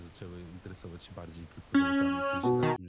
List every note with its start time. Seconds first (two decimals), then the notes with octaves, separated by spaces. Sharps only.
1.74 C#4
2.43 B2
2.63 D#3